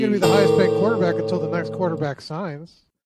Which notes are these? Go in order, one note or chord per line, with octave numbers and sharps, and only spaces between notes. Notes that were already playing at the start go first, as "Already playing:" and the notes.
A2 D#3 G4 A#4 C5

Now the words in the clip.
going to be the highest paid quarterback until the next quarterback signs.